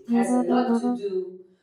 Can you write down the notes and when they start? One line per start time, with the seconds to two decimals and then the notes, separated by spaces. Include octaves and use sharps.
0.08 A#3
0.27 B3
0.48 B3
0.66 A#3
0.82 B3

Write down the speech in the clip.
It has a lot to do